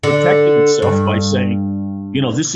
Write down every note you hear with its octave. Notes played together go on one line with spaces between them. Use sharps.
D3
G2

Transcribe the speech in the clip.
protected himself by saying, you know, this